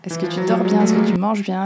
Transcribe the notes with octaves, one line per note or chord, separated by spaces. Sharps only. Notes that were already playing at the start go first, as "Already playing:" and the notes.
E3
F3
F#3
F3 G3
F#3 G#3
G3 A3
G#3 A#3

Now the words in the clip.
Est-ce que tu dors bien? Est-ce que tu manges bien?